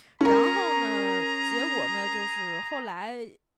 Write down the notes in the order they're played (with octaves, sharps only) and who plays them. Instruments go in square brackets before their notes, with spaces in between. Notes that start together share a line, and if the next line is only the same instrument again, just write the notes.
[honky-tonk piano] C#4 A#4 [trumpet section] G#4 A#5